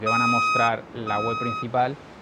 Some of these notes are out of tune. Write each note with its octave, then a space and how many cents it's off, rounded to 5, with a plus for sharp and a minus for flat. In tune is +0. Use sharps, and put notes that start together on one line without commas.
D#6 +25
D#6 +30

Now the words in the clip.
que van a mostrar la web principal.